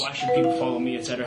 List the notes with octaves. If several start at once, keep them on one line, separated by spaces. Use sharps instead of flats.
F#5
B4
E4
F5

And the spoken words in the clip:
Why should people follow me, etc.